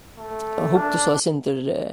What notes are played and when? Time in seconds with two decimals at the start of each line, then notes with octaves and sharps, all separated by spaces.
0.18 A3
0.76 D4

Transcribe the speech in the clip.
hukte så sinter